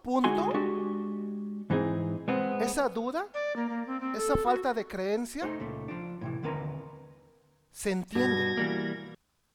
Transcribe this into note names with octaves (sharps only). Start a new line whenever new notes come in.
D2 G#3 D#4 F#4 G#5 C6
G#3 D4 F#4 G4
G#2 E3 C4 D#4 G#4
G#3 B3 C4
D5
A#3
A#3
C4
C4
A4
F#4
A3 D#4 C5
C#2 A#2 A3
F3 D4
A2 C3 E3
D#2 D3 C4 A#4 B4 A#5
G2 B2 G#6 A#6
E3 G3 A#3